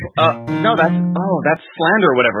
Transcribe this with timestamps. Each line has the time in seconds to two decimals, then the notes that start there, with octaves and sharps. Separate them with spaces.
0.20 A#2
0.48 D#3
0.78 F3